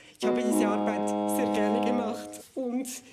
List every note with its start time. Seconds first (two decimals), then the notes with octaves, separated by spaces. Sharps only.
0.22 B2
0.52 G#2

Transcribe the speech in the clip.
Ich habe diese Arbeit sehr gerne gemacht und